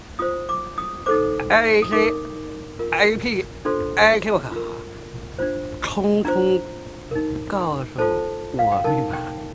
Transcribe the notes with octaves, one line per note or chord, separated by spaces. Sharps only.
F4 C5 D#6
D6
D#6
D#4 A4 C5 D6
D#6
D#4 A#4 D6
F4 A#4
D4 F4 A4 C5 C6
F4 A#4
D4 F4 C5
D4 F4 C5 A#5
D#4 A#4
F4 A4 C5 A5
F5
G5
D#4 A#4 A5
G5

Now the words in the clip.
？A C A P A Q 卡。匆匆告诉我密码。